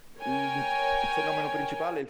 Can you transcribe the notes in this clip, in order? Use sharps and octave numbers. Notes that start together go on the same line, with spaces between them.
A#4 C#5 G5 G#5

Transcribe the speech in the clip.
il, il fenomeno principale, il